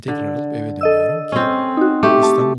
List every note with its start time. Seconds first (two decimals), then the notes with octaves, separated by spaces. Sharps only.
0.08 D3
0.81 A4 D#5 E6
1.32 C4 C#4
1.77 D#4 F#4
2.03 A3 G4
2.23 A5